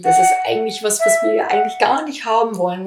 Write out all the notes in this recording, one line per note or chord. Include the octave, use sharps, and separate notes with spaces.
F#5
E5
F#5